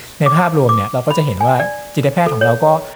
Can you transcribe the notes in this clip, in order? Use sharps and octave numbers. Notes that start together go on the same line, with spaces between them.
D6
D6
B5
G#5
D5
A4
C#5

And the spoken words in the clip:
ในภาพรวมเนี่ยเราก็จะเห็นว่าจิตแพทย์ของเราก็